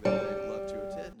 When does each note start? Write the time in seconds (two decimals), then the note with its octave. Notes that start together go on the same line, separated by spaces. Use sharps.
0.05 G3